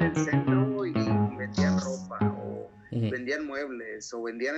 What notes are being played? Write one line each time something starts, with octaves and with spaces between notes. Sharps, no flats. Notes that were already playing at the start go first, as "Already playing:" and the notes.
E2 E3
D#3
C#3
C3
A2
A2
G#2
F#2
G#2